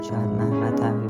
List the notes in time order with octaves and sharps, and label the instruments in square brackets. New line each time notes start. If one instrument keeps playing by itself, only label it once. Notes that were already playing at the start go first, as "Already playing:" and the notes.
Already playing: [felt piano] G#3 E4
G#2
G#2
[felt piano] C#3 [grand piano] E4
[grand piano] C#4
[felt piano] G#3
[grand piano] B3
[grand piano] G#3 [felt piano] C#4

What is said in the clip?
شاید من انقدر تغییر